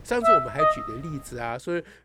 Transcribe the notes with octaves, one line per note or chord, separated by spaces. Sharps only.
E5
D#5